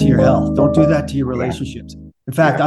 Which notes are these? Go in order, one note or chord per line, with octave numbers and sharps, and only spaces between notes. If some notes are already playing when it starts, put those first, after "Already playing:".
Already playing: D#2 D#3 G#3 C4
C5
D5
D5
D5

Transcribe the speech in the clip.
to your health. Don't do that to your relationships. In fact, yeah.